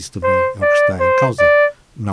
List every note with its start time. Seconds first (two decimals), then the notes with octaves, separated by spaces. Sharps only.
0.23 C5
0.62 D5
1.00 C5
1.39 D5